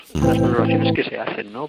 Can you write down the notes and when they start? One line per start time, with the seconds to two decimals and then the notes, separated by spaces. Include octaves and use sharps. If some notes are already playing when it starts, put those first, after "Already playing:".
0.22 A2 E3 C4
0.58 A2 E3 C4